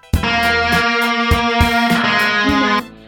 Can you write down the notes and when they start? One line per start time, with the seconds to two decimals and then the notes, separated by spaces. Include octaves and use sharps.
0.24 A#3
2.04 G#3